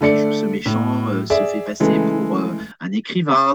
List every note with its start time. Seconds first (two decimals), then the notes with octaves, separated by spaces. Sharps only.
0.01 D3 A3 D5 C#7
0.66 A2
1.30 G#4 D5 E5
1.80 C#3 E3 G#3 A3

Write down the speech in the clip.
qui joue ce méchant, se fait passer pour un écrivain.